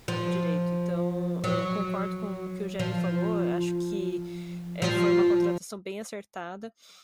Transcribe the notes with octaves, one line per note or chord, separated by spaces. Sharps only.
F3
F#3
F3
F3